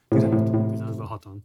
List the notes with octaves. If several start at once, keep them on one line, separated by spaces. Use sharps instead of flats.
A2 C3 E3 A3
A2
A2